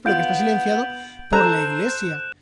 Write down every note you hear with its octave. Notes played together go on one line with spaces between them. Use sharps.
B3 F4 G6 D7 F#7
A4 C5 A#5 F#6 E7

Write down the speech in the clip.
pero que está silenciado por la iglesia.